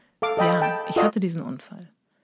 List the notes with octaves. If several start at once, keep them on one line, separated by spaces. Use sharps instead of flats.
A4 F5 D6
A4 D#5 G5 B5
G5 A5
F4 F#4 A4 D5 D#5 F5